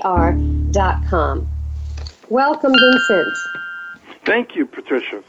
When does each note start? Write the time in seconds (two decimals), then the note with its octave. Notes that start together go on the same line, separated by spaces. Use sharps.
0.16 D1 D4
2.74 F6 G6